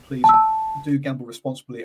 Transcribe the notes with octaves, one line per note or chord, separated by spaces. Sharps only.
A5
E6
A5